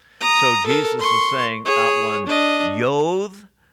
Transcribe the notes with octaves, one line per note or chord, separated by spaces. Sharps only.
A#5 D#6
A4 A#4
C6 C#6
G#4 C#5
D4 D#5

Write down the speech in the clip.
So Jesus is saying not one yod